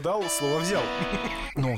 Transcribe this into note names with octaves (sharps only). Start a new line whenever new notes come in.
E4 D5
A#3 B3 C#4